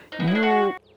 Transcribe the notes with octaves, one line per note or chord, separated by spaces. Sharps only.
D#4
B3
E4
D4
F#4